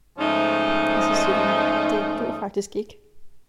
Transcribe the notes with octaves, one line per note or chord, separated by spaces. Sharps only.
G#2 F3 A3 C#4 D#4